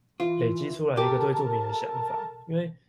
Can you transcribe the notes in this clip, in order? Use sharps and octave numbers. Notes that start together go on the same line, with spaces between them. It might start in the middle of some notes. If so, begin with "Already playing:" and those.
E3 F4
G4 A4 A#4 A5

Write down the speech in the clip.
累积出来一个对作品的想法。因为